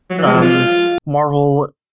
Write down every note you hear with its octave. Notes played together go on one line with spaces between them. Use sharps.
F#3
E3
G#3
F3
F4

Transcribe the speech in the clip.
um Marvel